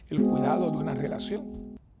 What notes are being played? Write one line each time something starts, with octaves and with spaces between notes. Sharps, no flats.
G#3 B3 C4 F#4 G#4